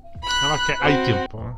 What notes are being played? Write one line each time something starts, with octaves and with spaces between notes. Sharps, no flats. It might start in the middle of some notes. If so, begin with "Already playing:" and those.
B5 F#6
C4 F#4